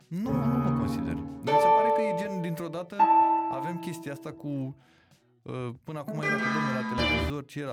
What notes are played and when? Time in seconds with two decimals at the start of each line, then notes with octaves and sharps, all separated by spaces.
0.24 D#2 C#3
1.47 A4 D5
2.99 E4 D#5 A5 B5
6.08 A3
6.23 G4
6.38 B2
6.98 D#2 D3 D5